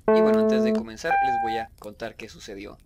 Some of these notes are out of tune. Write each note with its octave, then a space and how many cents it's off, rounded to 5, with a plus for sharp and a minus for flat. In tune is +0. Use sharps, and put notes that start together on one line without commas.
A3 -15
G5 +20